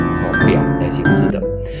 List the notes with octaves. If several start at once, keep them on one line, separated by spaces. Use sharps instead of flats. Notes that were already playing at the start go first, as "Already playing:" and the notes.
Already playing: F1 E2 D3 F3
G6
D2 C#3 F3 A3 A6
D2 C#3 G3 G6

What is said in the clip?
哦表来行事的。